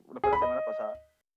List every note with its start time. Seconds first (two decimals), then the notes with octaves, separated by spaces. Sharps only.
0.24 G#4
0.33 B5
0.42 D#5